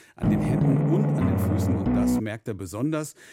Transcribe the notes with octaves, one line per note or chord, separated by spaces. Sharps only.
A#1 D#3 G#3
D3 E3 G#3 C#4
F#2 A2
B1 B3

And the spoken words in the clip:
an den Händen und an den Füßen. Und das merkt er besonders,